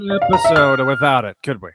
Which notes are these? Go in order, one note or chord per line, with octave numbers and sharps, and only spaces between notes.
D5
F5
A#5
E5
F6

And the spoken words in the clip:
an episode without it, could we?